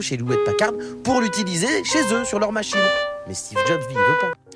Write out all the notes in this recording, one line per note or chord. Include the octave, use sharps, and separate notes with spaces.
G#4
B4
C5
D5
C5
B4